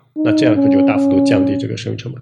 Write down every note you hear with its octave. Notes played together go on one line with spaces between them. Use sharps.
D#4
C#4
C#4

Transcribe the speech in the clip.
那这样可就大幅度降低这个生育成本。